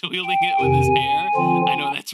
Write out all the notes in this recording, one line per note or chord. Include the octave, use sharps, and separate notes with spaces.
G5
F2 C3 D#3 G#5
D3 F3 C4 F4